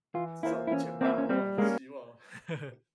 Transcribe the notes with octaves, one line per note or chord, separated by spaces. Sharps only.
E3 F4
A#3 E4 F4 C5 E5
E4
E3 C#4
A#3 C4 F4 C5 E5
C#4
G3 C4
G#3 A#3 C#4